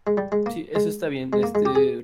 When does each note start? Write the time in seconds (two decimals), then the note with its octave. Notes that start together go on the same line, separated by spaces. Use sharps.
0.07 G#3
0.17 G3
0.32 G#3
0.46 A#3
0.75 G#3
1.33 G#3
1.43 A#3
1.55 G#3
1.65 G4
1.75 G#4